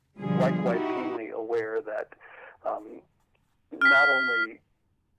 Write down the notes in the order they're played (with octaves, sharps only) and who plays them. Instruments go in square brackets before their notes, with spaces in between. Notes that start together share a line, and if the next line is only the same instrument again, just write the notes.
[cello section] B2 D3 F3 G3 G#4
D#4 E4 F#4 G4
[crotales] F6 B6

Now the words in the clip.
likewise keenly aware that um, not only